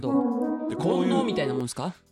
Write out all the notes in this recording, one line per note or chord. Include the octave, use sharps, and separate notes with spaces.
C#4
B3
A#3
B3
D#4
D#4
E4
F#4
E4
B3
A#3
G#3
E4
F#4
G#4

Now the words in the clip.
ど。で、こういう、煩悩みたいなもんですか？